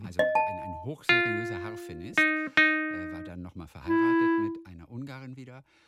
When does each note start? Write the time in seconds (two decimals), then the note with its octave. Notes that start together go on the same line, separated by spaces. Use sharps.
0.19 D#5
0.35 A5
1.09 F4
2.18 D#4
2.57 D#4
3.86 E4